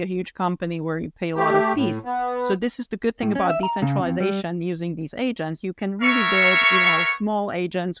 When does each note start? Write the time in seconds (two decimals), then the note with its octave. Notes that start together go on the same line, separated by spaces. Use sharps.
1.36 A3 G4
1.76 A2
2.05 B3
3.23 A2
3.35 C#4
3.50 E5
3.63 A#5
3.82 C#3
4.03 F2
4.20 G3
6.02 B3 A#4 C#5 E5 C#6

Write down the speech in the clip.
a huge company where you pay a lot of fees. So this is the good thing about decentralization using these agents. You can really build, you know, small agents